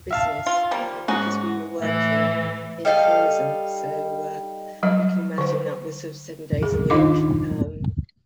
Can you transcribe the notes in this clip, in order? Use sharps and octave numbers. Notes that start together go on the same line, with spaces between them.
E5 F5 A5
F4
F3 G3 A#3
G#2 C#4 D#4 F#4
A2 E3 E5
G3 D#4 A4 F5
F#3 G3 D#5
D3 C5
G#4
D#3 D4 D#4 F4 D#5 D6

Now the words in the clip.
business, um, because we were working in tourism. So uh, you can imagine that was sort of seven days a week, um,